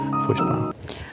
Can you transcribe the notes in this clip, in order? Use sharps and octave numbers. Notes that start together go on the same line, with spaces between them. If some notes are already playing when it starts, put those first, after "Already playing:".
Already playing: C#3 G#3 D#4 A#5
D#6
D#3 F#3 A#3 D#4 E6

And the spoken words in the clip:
furchtbar.